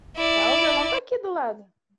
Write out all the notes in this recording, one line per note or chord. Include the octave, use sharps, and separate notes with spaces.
E4 D5